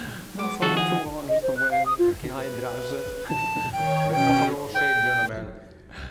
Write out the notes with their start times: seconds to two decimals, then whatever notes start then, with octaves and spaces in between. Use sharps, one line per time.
0.39 G#3 B3 D6
0.62 C2 D#3 F3 F#4 G#4 A4
0.77 D#4 F#4 G#4 G#5
1.29 D#5
1.43 C5
1.57 F#6
1.71 F5
1.86 D#6
1.99 F4
2.38 B4
3.29 A5
3.73 D#3 C#5 G5
4.12 B2 C#4 G5
4.75 G5